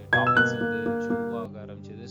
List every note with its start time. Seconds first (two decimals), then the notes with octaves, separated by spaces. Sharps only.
0.13 B2 G#6
0.27 E6
0.37 A#3 F#6
0.61 A#3
0.86 A#3
1.10 A#3